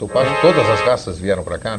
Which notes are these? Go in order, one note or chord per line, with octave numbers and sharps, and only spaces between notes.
G#4 A4 C5 C#5 D#5